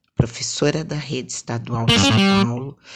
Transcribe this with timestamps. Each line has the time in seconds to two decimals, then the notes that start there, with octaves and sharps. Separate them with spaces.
1.89 A#3
1.96 G2
2.03 C#4
2.10 A2
2.17 G3